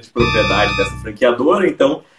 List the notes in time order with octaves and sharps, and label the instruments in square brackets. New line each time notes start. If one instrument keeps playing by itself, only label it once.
[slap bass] B1 G2 D#3 [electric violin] A5 D6 [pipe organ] D#6